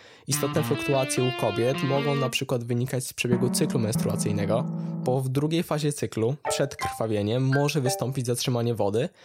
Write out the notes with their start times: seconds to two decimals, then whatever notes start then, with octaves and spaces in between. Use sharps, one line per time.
0.33 D3
0.55 A#2
0.75 E4
0.94 D4
1.18 F4
1.75 F3
1.96 A#3
3.32 F#3 G3 A3
3.94 E3 F#3 G3 A3
6.45 A4 D5 D#5 F#5 G5 A5
6.79 G5 C6 B6 C7
7.53 F6 G6
7.85 G4 D5 G5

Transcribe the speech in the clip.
Istotne fluktuacje u kobiet mogą na przykład wynikać z przebiegu cyklu menstruacyjnego, bo w drugiej fazie cyklu, przed krwawieniem, może wystąpić zatrzymanie wody,